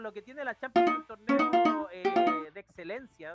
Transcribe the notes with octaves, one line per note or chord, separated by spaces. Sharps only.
F4
D#4
C#4
D#4
F4
D#4
G4
F4
D#4